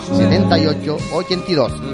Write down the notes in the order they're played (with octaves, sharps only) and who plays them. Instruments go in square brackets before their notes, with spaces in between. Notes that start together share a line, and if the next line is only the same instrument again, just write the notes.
[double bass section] G#2 F#3 C#4